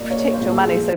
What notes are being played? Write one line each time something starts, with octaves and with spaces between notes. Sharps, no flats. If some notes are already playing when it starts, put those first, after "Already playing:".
Already playing: A#2 A#3 D5 D#5
A#3 C#5
C5
A#2
A4
G#4
F3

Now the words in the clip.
protect your money, so